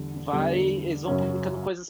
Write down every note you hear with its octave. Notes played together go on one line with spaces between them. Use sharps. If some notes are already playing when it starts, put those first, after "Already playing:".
Already playing: E2 D3 G3
E2 D3 G3
F#2 C#3 F#3 C#4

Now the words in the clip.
vai, eles vão publicando coisas